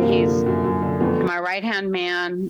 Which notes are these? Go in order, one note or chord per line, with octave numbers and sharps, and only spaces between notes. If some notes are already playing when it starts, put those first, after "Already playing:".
Already playing: F#2 C3 A#3 C4
D3
F3
F#2
F#2
D3
F2 A3 B3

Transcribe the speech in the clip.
He's my right hand man.